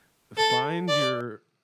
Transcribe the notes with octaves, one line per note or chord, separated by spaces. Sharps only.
A4
D5